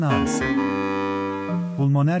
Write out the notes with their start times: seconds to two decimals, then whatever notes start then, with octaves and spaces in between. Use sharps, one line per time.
0.10 C#3 A#3
0.21 C4
0.25 D#3
0.34 C4
0.40 C3
0.46 C#4
0.57 G2
1.49 F3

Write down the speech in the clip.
ağrısı. Pulmoner